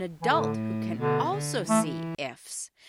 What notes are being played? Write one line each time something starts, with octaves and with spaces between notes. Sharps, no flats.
E3
A2 D3
B2 D3
D3
E3 A3